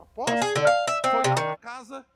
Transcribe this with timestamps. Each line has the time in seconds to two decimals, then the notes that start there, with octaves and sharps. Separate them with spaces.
0.27 A#3
0.42 G#4
0.56 D3
0.67 F5
0.87 E5
1.04 C4
1.24 C3
1.37 D#3